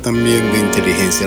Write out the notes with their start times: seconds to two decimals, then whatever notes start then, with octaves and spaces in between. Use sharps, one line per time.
0.13 F#2 F4 G#4 A#4 D5
0.43 A#3